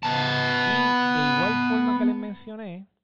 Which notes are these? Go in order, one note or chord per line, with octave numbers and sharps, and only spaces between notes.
B3 A5